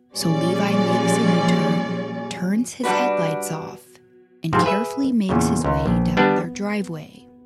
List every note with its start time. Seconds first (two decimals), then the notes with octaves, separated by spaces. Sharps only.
0.15 A#2 F3 G3 G#3 C#4 D5
2.83 G3 D4 F#4 B4
4.53 G#2 C3 F3 C4
4.65 G#4 B4 E5
5.29 E2 A#2 C#3
5.64 C#2
5.86 A#1
6.17 G3 B3 D4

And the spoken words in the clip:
So Levi makes a U turn, turns his headlights off, and carefully makes his way down their driveway.